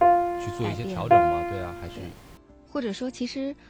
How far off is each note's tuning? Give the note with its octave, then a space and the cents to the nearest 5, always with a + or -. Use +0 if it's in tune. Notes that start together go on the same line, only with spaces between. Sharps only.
F4 +0
F4 -10